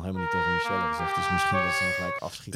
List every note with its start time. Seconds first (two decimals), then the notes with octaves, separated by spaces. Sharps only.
0.17 A#4
0.65 A#3
1.00 G4
1.53 C#5